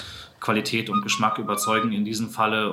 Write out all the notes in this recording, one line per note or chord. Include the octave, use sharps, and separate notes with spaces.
D#6
C#6
D#6
D#6
D6
D#6